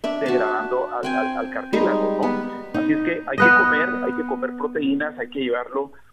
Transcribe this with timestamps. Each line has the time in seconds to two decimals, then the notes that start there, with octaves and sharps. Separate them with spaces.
0.04 D4 D5 E5
0.26 F#4 A5
1.03 C4 G5 G#5
1.73 G3 G#3 D#4
2.23 B3
2.74 D#4
3.38 B3 B4 D#5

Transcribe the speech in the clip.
degradando al, al, cartílago, ¿no? Así es que hay que comer, hay que comer proteínas, hay que llevarlo